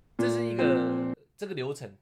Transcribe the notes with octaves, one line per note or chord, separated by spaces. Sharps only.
A#2
F3 C4